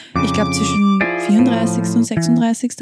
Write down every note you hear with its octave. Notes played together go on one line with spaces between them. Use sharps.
F2 C#3 D6
F3 E4 G#4 D5
A2
E3